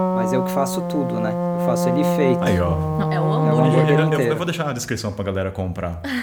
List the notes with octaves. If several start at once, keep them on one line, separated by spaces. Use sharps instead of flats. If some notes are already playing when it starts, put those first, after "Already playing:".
Already playing: F#3
F3
D#3